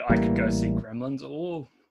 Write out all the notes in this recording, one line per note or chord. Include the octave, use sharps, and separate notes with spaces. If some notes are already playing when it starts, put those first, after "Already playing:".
A1 E3 G3 A#3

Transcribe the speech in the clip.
I could go see Gremlins or